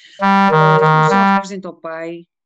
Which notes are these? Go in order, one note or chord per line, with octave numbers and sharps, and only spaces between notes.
G3
D#3
D#3
G3